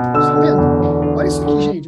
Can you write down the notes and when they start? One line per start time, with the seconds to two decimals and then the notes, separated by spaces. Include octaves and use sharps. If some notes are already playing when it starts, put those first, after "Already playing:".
Already playing: B2
0.14 D3 E6
0.36 D3
0.58 E2
0.81 E2
1.02 D3
1.23 D3
1.46 D3